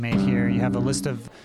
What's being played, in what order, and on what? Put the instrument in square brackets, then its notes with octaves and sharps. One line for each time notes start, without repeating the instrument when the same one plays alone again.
[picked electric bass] C2 G2 [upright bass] G3 C#4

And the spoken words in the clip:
made here. You have a list of